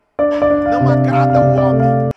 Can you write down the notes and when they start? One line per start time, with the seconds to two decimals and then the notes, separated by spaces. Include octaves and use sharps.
0.19 D4 D5
0.42 D5
0.50 D4
0.66 F5
0.80 C3
0.89 D5
1.11 C3 F5
1.30 F5
1.35 D5
1.41 C3
1.58 D5
1.72 A3
1.80 F5